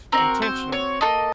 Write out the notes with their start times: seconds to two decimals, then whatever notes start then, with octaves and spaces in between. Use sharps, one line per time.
0.12 C4 D#4 A#4
0.17 F#4
0.42 C5
0.72 C#5
1.01 A#3 F4 A4 D#5